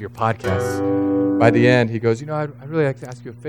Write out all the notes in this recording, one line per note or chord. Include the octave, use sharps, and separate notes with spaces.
G2 B2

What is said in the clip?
your podcasts. By the end, he goes, you know, I'd, I'd really like to ask you a